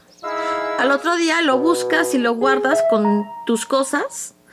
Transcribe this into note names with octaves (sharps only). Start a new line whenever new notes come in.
D#4 E4 G#4 F5 E6
B2
G#4
E5
A#5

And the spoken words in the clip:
al otro día lo buscas y lo guardas con tus cosas.